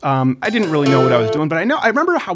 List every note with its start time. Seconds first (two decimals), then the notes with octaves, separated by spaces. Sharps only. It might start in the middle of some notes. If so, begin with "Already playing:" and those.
0.45 G5
0.63 D2
0.86 F3 A3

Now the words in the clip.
Um, I didn't really know what I was doing, but I know I remember how